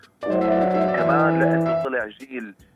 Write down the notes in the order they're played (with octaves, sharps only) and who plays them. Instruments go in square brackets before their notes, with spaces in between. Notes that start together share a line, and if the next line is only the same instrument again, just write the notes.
[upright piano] D5
[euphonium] F#3 [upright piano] C5
[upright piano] E5
D5
E5
D5
[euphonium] E3 [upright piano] E5
[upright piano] E5